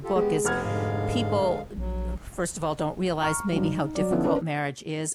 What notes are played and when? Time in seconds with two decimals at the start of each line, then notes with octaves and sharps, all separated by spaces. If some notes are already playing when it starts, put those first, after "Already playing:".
0.03 F4 G4 A4
0.16 G#3 B3 G4
0.45 F1 B3 F#5 F6 G#6
0.65 G#2 D3 G#3 F5
1.77 A#1 F#3
3.22 A#5 C#6 F6
3.52 G2 F#3
3.65 D#4
3.95 F#3 D5
4.11 D3 F3 B3 C#4 E4
4.24 C#4 D4 A#4 B4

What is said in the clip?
book, is people, first of all, don't realize maybe how difficult marriage is.